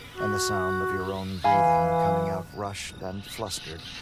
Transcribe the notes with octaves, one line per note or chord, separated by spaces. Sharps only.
F#4
E3 F5 G#5 B5